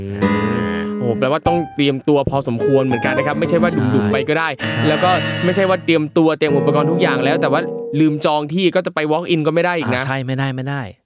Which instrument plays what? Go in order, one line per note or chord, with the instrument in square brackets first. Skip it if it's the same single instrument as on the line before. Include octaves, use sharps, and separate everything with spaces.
[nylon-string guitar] G#3 D4 B4
[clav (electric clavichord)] G5
[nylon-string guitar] G#4
G#5
D#4
C5
D2
D3
D2
G4
G#3
A4
[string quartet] A2 D#3 C#5 A#5 F#6 A6
[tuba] C#3 [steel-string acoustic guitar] E3 A3 [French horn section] G3 B3 C#4 [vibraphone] A#4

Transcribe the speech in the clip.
อ่มาโอ้โหแปลว่าต้องเตรียมตัวพอสมควรเหมือนกันนะครับ ไม่ใช่ว่าใช่ดุ่มๆไปก็ได้ใช่แล้วก็ไม่ใช่ว่าเตรียมตัวเตรียมอุปกรณ์ทุกอย่างแล้ว แต่ว่า ลืมจองที่ก็จะไป walk in ก็ไม่ได้อีกนะอ่าใช่ไม่ได้ไม่ได้